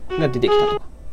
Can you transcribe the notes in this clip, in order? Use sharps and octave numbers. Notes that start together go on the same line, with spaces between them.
F#4
G#4